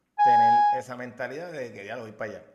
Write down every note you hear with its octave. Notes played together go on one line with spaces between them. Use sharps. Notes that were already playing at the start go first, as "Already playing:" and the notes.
G#5